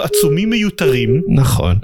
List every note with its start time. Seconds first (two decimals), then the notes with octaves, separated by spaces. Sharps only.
0.11 G#4
0.83 G4
1.06 G4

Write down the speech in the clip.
עצומים מיותרים. נכון.